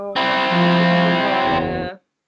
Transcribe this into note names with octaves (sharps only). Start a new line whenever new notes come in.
C4 E4
F3
F#1 E2